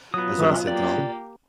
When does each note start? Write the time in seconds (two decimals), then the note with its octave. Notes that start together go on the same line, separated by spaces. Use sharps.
0.14 F#3 B3 F4 D#6
0.67 A#3 G4 D5